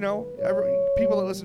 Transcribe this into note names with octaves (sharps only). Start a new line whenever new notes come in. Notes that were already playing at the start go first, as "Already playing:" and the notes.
Already playing: D3 F3 A3
B4
A#2 F#3 A3 C#5
A#2 G3